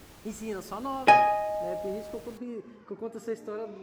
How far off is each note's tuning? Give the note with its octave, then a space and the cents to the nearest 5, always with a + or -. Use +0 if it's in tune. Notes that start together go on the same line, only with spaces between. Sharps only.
D#5 +0 G#5 +0